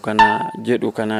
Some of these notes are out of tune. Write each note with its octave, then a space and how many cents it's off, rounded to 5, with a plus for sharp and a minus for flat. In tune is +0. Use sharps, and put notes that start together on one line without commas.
A5 +15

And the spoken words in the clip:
kana jedhu kana